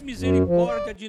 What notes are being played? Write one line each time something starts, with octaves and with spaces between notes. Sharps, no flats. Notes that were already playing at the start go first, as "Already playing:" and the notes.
F#2
F3
D5